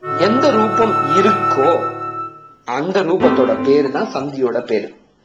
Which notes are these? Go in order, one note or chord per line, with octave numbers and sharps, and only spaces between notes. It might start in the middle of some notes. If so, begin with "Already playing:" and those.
A2 D3 F#4 D#5 E6
A3 B3 C4 G4
C4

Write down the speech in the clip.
எந்த ரூபம் இருக்கோ அந்த ரூபத்தோட பேரு தான் சந்தியோட பேரு.